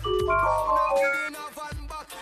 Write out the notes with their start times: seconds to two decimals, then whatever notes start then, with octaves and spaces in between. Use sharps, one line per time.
0.04 F#4 G#4 D6 F#7
0.27 E5 C6 C#6 F6 D7
0.42 C5 D#5 A5 A#5 C#6 D6
0.66 D5 D#5 A5 C6 C#6
0.86 C#5 G5 A5 D#7
1.01 F6 G#6 C#7